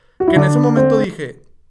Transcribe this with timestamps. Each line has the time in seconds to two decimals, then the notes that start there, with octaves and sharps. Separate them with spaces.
0.20 F#4
0.28 E4
0.36 D3 D4
0.56 D3
0.77 D3 C4